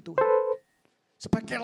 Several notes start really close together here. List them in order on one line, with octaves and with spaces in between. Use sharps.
C5 A4 B4